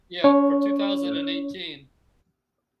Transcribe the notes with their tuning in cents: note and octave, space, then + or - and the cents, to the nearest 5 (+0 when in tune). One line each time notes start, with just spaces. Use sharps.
C#4 +35 C#5 +0